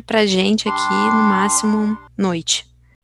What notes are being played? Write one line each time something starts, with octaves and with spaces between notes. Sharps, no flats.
G3 D4 C6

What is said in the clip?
para gente aqui no máximo noite.